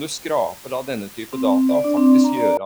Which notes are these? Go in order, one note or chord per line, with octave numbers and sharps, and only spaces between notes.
C4
D5
D4
C4
A#5
D5